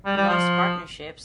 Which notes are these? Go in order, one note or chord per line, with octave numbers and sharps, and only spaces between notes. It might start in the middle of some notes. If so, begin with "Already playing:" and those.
G3
G3
F3